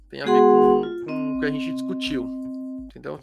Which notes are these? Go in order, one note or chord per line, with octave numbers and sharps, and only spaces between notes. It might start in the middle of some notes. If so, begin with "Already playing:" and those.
G#3 B3 F#4 G#4 F#5 C6
F4
C4 D#5